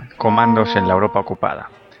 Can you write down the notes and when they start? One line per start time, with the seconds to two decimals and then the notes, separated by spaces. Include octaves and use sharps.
0.20 A#3 A#5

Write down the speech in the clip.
comandos en la Europa ocupada.